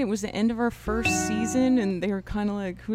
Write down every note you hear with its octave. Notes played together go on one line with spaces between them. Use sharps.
B1 F#4
F#2 F3 G3 D#4 F#5 E7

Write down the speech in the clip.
It was the end of our first season, and they were kind of like, "Who